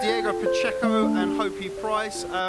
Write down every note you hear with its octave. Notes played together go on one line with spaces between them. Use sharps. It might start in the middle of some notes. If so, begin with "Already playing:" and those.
Already playing: G5
F4
A4
C5
C5
A3
D4
G4
G4
G4
D5
G5
F4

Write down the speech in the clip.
Diego really Pacheco yeah. and Hopey Price. Yeah.